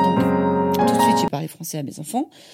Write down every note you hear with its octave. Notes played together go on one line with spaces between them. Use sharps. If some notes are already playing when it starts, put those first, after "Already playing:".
Already playing: F#2 C#3 G#3 C4 A#5
F#2 C#3 G#3 C4
A#2 G#3 C4 G#5
A#5